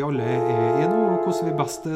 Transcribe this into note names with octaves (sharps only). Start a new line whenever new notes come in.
E4 F4 G#4 A4